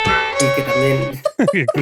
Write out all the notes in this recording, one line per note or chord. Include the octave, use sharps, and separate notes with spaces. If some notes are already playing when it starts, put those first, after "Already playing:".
Already playing: A4
C#5
C#5